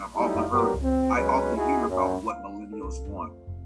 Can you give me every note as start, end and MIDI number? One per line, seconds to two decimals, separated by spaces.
0.18 0.45 54
0.18 0.45 55
0.18 0.45 57
0.18 0.45 63
0.18 0.45 64
0.51 0.73 54
0.51 0.73 55
0.51 0.73 59
0.51 0.73 67
0.51 0.73 70
0.83 1.15 60
1.16 1.55 35
1.16 1.55 54
1.16 1.55 56
1.16 1.55 61
1.16 1.55 71
1.55 1.86 63
1.55 1.86 64
1.55 1.86 66
1.55 1.86 68
1.88 2.16 42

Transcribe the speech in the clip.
I've often heard. I often hear about what millennials want.